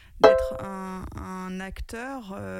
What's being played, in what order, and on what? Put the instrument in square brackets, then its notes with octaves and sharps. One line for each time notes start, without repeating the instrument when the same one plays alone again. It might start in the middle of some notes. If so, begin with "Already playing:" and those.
[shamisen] C5 E5